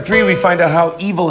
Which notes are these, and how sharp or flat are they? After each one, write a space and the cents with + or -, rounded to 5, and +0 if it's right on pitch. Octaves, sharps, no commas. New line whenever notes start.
B4 +0 D#5 +0 B5 +0